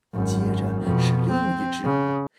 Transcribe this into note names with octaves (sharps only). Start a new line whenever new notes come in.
G#1 F#2
F2 B2
C4
C#3